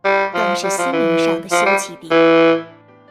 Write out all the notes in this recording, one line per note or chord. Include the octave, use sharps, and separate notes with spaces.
G3
F3
G3
F3
E3
F3
G3
E3